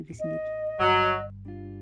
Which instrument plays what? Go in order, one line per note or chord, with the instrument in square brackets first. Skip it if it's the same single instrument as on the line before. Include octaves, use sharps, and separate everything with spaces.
[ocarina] D#5
[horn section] F#3